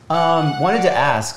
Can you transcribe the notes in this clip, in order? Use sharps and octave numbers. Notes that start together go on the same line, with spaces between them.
F#5
F#5
D5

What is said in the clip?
Um, wanted to ask.